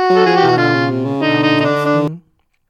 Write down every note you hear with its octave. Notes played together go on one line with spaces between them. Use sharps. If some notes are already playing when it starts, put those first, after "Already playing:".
Already playing: F#4
F#3
A4
F3 G#4
G4
E3
F#4
D3 F4
C#3
C3
C#3
D3 D#4
D#4
D#4
D4
D4